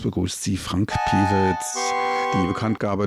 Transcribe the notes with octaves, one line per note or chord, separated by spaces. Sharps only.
D#5 F#5 G#5 A5
B3 G4 C6 C#6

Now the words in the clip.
begrüßt Sie Frank Piewitz. Die Bekanntgabe